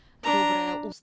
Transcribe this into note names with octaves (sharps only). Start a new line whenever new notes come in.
D4 A#5